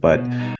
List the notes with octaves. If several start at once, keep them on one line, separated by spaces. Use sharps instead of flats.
B2
G3 D#4